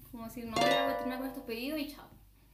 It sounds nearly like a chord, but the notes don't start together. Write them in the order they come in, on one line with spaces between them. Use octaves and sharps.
F5 D5 B4 A#5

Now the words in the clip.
Como decir, no, ya voy a terminar con estos pedidos y chao.